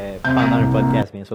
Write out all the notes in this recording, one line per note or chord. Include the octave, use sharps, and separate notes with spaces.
C3 G6
A#3
C2
A#3